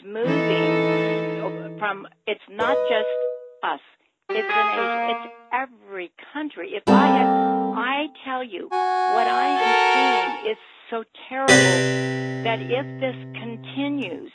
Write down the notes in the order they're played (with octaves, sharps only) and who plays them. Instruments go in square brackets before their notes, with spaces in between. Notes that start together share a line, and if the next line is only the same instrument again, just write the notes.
[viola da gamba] E3 D#4 A4
[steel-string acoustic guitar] B4 D#5
[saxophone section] G4
G#4
A#3
[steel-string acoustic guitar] G3 A#3 C4 G4 A4 A#4
[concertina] F#4 G#5
[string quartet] A4 A#4
[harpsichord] C3 G4 B4 D5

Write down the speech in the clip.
moving from it's not just us it's in asia it's every country. If i had i tell you what i am seeing is so terrible that if this continues